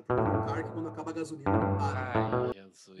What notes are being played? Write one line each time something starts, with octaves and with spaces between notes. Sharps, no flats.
B2
A2
G2
A2
G2
A2
G2
A2
B2